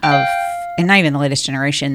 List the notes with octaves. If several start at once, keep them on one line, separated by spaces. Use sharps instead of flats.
G5
F5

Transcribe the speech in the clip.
of, and not even the latest generation.